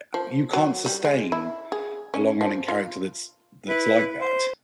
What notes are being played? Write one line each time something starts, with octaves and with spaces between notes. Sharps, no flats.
F3
F#3
G3
G#3
E4
G#4
C#4
F3
F4
E4 B4
C5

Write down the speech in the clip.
you can't sustain a long-running character that's that's like that.